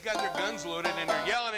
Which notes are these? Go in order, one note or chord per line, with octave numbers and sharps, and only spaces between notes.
F3 G5
D4 B5
G3 C#5 A#5
G#3 B3 F4 E5 A5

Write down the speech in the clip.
got their guns loaded and they're yelling